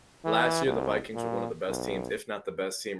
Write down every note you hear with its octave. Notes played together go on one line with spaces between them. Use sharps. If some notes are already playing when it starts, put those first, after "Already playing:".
E3
C2
A#2
B1